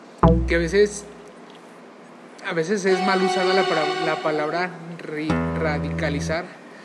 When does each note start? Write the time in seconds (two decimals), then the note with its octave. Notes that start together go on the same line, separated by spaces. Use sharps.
0.23 B1 E3
2.89 F#4 G4 F#5
5.30 E2